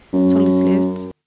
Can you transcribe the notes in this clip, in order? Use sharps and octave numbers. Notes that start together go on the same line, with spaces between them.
F#2